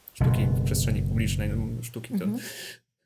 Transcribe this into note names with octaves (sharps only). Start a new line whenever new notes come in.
F#1 B2